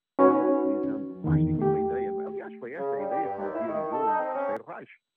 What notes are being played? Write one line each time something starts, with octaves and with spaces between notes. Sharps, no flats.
C#4 D#4 F#4 B4 C#5
E2 D#3
A3 G4
C#3
G3
G4
G2
D#2
E4
D#3
A4
D#4
C4
C#4